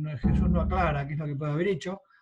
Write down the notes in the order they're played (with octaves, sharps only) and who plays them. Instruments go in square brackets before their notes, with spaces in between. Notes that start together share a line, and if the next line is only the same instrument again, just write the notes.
[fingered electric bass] A1 D2 F#3 G#3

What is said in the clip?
Jesús no aclara qué es lo que puede haber hecho,